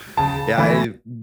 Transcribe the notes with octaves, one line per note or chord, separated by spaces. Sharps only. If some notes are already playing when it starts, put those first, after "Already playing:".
C#3 A5
E3 A3 E4